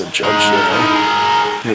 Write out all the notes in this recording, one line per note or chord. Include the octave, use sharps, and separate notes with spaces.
G#3 D#4
A4 A#4
D#4 E4
G#4 A#4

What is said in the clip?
a judge there. Where